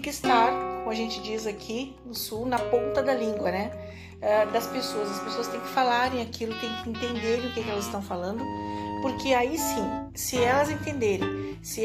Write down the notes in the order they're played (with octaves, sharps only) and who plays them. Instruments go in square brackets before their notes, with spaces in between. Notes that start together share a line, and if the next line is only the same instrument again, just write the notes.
[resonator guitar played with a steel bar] C4 F#4
[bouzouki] G#3
[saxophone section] C3 F#3 C#4
[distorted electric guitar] F#4
F#4
G#3
G4
A#2
[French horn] G#2 [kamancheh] A#5
[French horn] C#4 [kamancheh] E5 A5
[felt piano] C2 F#2 G#5 [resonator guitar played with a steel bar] G#3 A3 B4
[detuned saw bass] G#2 [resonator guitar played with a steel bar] D#4
[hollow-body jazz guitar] D4 G4 A5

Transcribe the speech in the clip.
que estar, como a gente diz aqui no Sul, na ponta da língua, né? Uh, das pessoas. As pessoas têm que falarem aquilo, têm que entenderem o que, que elas estão falando, porque aí sim, se elas entenderem, se